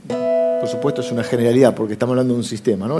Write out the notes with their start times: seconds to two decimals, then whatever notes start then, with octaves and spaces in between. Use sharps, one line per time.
0.10 B3 E5